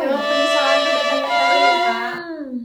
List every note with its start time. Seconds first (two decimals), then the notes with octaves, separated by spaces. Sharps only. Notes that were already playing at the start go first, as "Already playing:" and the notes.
0.17 D5 E5
1.27 F5 B5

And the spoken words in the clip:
Emang penyesalan tuh datangnya terakhir ya Kak? Hmm,